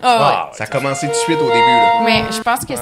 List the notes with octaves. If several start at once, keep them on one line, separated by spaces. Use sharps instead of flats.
F5
A#4
F5 A#5
A3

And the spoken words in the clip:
Ah, ouais. Ah, Ça a commencé tout de suite au début. Là. Mais je pense que Ouais.